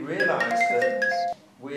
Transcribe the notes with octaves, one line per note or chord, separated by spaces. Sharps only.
C5 G#6
A#6
F5
C7
C5 A#6
G#6
F5